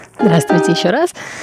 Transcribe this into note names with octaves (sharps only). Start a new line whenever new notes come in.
F4 G#4
D#4 G4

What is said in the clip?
Здравствуйте еще раз.